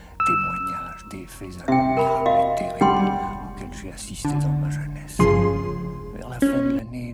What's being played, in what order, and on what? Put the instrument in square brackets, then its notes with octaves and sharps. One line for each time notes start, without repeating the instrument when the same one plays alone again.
[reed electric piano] E6
[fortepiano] C3 [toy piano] E5 G5
[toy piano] A#4 B5
F#4 D#5 F5
[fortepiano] G3 [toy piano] F#5 G5 C6
[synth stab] D3
G1 G2 C#3 F3 G#4 C6
C#4